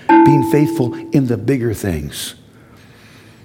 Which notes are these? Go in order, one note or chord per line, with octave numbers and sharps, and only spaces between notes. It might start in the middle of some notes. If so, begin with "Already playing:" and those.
D4 E4 A5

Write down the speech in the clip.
being faithful in the bigger things.